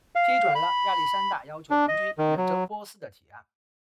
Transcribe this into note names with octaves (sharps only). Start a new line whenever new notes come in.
F5
B5
D4
D#5
D#3
F#3